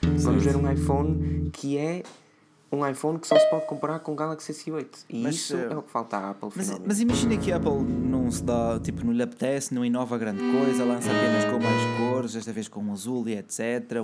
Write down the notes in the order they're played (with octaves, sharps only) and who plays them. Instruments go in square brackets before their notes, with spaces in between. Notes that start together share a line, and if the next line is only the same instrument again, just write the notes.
[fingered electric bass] E2 D3
[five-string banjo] D#5 E5
[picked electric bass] A1 F2 A2 C#3
[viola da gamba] B3 G4
A2 G#3 D#4
A#2 B4